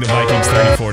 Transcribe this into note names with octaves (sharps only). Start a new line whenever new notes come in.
A#2
F#3 B3
B3
B2
C#4 E4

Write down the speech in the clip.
the Vikings 34